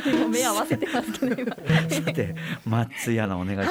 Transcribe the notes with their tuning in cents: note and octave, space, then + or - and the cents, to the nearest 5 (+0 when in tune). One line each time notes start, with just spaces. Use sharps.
E4 -45
E3 -25